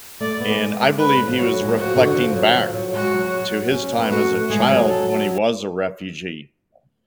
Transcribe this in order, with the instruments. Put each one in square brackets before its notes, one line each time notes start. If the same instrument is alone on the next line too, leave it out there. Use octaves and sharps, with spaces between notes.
[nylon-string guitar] A3 [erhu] D5
[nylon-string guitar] B3
G#3
[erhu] B4
[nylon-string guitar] D3
F3
[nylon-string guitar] F#3 [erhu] F#4
[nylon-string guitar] A3
G#3
F#3
[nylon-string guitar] F3 [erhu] F#4
[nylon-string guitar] D3
F3
F#3
F3
F#3
[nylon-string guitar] G#3 [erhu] F#4
[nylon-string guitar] F#3
C#4
B3
[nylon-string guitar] A3 [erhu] F#4
[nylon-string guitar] G#3 [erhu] G#4
[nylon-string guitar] F3
F#3
[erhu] A4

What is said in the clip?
And I believe he was reflecting back to his time as a child when he was a refugee